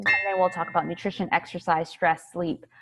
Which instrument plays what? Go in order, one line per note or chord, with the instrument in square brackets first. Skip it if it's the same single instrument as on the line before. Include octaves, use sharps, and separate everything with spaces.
[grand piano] A6 A#6 C7 E7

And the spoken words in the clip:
And then we'll talk about nutrition, exercise, stress, sleep,